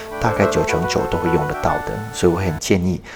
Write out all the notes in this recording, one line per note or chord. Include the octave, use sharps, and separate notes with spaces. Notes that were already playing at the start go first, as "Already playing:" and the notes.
Already playing: A3
D4 G5 B5
A4 C5
A3 C5 E5
A4 C5
F#4 B4
B4
A4 C5
B4
F#4 B4
B4
D4 E5 G5
F#5 A5
A4
D4
E4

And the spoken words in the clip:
大概九成九都会用得到的，所以我很建议